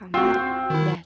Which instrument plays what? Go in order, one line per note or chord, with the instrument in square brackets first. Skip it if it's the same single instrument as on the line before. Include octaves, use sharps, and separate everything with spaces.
[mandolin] C4 [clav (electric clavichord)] F4 F#4
[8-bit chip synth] D#3 E4